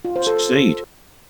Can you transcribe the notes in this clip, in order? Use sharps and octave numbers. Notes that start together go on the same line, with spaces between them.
F4
C5
A4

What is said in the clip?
succeed.